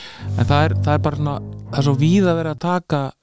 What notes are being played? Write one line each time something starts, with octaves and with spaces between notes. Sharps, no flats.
G1
G#1
A#2